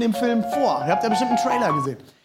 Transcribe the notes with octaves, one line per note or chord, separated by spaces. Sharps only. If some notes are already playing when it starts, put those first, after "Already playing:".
C#5 F5
F5
D5 F#5
F#5
F5 G#5
F#5 A5
F5 G#5
G#5 B5
C#6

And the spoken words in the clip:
dem Film vor? Ihr habt ja bestimmt einen Trailer gesehen.